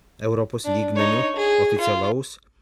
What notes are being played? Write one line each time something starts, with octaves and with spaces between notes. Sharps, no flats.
D4
D#4 C#5
G#4
F4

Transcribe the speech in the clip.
Europos lygmenių oficialaus